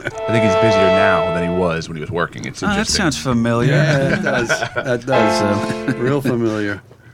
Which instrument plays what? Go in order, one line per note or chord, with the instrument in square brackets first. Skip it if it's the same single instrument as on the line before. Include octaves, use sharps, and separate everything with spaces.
[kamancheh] A4 E5
[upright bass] F1 B1
D#2
F2 B2
D3 C#4
G3 G#3
F#3 D4
[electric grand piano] A3 F4 A4 C5 E5 G#5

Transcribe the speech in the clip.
I think he's busier now than he was when he was working. It's Oh, that sounds familiar. Yeah, that does. That does. So, Real familiar.